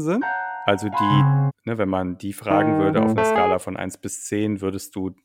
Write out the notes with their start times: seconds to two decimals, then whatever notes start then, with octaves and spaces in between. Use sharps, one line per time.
0.21 F5 F#5 A5 A#5 F#6 G6
0.92 F5 G#5 B5 C6 F#6 G#6
1.10 C#3 C4
2.51 D#3
2.96 A2
3.18 A3
3.36 G#4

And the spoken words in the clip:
sind, also die, ne, wenn man die fragen würde auf einer Skala von 1 bis 10, würdest du